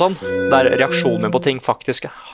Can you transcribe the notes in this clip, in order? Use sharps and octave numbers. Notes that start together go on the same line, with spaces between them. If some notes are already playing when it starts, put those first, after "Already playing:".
F#2 B4
F3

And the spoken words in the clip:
sånt, der reaksjonen min på ting faktisk